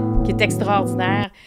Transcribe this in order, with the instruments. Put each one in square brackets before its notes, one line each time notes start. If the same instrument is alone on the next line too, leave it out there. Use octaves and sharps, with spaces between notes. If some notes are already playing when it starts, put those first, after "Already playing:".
Already playing: [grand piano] A2 B3
A2
F#3
B3
A2